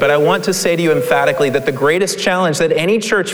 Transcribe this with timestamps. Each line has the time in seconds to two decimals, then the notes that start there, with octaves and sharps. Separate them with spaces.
0.04 A4
0.92 B4
1.07 B4
1.22 C5
1.37 E5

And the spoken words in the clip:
But I want to say to you emphatically that the greatest challenge that any church